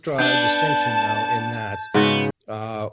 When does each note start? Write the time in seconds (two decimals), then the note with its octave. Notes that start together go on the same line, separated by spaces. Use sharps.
0.18 B3 D4 A5 G6
1.94 G#2 C#3 B3 F#4